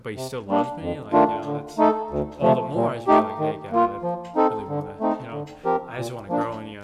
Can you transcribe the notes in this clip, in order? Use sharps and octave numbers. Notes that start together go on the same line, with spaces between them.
C3
G3 A#3 D4
F2
D#3 A3 D4 F4
D3
A3 D#4 A4
D2
C3 F3 A3
A#2
A3 D#4 G4
D#3
A#3 F4
F3
C4 D#4 A4
D3
A3 C4 D#4
D3
F3 C4 G4 A#4
A#2
F3 A#3 D4